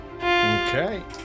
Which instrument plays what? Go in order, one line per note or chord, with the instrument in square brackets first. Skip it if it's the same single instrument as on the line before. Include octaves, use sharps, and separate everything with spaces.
[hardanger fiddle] F4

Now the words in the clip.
Okay.